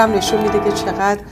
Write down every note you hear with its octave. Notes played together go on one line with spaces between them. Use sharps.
G2 G5
F#5
E3 A3 G5
A5
G2 D6
E3 A3